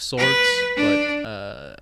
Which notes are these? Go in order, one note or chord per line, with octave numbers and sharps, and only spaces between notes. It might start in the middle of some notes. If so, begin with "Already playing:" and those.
B4
D4